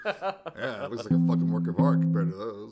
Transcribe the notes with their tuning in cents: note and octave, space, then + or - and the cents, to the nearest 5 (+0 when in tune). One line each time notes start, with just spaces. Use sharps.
E3 +35 C4 -40
E3 +0 C4 +0